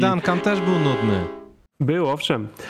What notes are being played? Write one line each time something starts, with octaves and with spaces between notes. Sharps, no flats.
G#3 C#4 E4 G4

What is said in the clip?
Duncan też był nudny. Był, owszem.